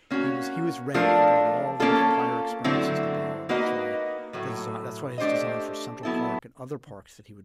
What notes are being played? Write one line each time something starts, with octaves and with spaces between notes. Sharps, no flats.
A#3 C#4 F#4
F3 A3 D4 F4 A#4
A#3 C#4 F4 A4
D3 F#3 A3 C4 E4
A#3 D#4 F#4 B4 D#5
A2 F#3 A3
A3 D4 G4 C5 D#5
F#3 B3 E4 A4